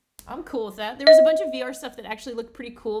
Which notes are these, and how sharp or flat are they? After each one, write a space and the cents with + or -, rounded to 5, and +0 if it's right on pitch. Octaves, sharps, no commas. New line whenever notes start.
D#5 +30